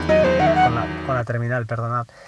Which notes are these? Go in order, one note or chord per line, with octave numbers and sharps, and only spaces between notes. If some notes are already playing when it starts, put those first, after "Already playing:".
Already playing: E2 D#3
F#3 D#5
E2 C5
D#3 F#5
E5
F#5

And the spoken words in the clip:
con, la, terminal, perdonad.